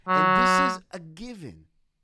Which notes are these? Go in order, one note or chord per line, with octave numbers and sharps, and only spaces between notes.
F#3